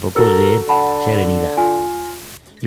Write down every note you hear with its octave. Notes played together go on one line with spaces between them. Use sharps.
F#4 A4 A#4 E6
D3 F#5 A5 B5
F4 G#5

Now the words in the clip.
poco de serenidad. Y